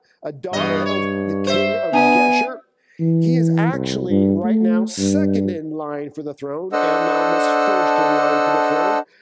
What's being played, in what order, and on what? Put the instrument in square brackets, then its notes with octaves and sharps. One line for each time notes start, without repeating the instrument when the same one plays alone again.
[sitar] E2 B2 D#5 [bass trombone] G2
[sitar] C#5
C5 E5
[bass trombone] B3 [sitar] D4 [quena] G#5
[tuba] E3
C2
G2
A3
G2
[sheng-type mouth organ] D4 A4 C5 D#5 F#5 E6